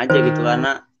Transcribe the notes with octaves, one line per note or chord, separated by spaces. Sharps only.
D#3 C5